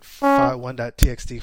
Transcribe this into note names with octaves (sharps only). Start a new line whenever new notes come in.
C#4